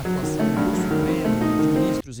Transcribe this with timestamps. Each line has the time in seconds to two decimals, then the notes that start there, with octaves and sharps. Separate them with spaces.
0.05 F#3
0.23 D#3
0.39 A3
0.56 G2
0.73 F#3
0.91 D#3
1.08 C4
1.25 A3
1.41 D#4
1.59 D#3
1.76 C4